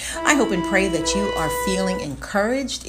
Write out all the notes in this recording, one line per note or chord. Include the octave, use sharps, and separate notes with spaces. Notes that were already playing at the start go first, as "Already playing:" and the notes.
E4 B5
B4 B5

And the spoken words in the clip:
I hope and pray that you are feeling encouraged.